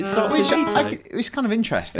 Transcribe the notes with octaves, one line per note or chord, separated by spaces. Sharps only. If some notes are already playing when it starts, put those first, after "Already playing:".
Already playing: G3
G#3
C#4
E4
G#3